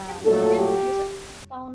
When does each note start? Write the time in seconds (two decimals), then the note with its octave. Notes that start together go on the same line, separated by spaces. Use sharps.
0.25 A#2 F#3 A3 A4
0.59 G4